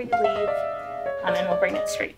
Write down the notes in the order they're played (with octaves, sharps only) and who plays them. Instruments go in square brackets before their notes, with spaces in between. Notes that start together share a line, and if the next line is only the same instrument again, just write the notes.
[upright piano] F5
E5
D#5
D5
C#5
D5
D5
D#5